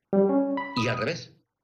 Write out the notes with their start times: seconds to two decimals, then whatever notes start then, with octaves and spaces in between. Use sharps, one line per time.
0.13 G3
0.29 C#4
0.57 B5
0.77 D#6